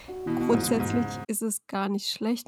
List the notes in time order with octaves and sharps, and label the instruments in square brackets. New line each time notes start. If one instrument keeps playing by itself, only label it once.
[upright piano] F#4
[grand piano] B2 [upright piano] E3
[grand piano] B2 [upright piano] E3
[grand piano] G#2
[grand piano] B2 [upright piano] E3
[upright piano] E2 [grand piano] G#2
[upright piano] C#3